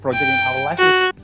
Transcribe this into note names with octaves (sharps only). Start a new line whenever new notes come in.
G5
F#4